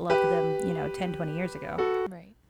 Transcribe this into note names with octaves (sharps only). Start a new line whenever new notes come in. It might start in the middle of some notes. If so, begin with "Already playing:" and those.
G4 B4
F#4 A4